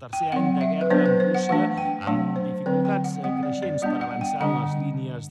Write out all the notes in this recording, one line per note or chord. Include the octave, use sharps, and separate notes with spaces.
G5
F#3 C4 F#5
E5
B4
F#3 B3 D4 C5
B4
C5
F#5
E3 A3 D4 F#5
G5
F#3 A3 D4 F#5
C5
D3 F#3 C4 B4
G5
F#5
G3 C4 F#5
D5
D5
G3 B3 D4 F#5
F#5
G5
D3 G3 D4 F#5